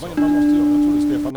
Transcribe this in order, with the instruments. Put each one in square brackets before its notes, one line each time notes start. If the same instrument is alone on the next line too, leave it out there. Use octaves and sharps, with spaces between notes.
[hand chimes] D4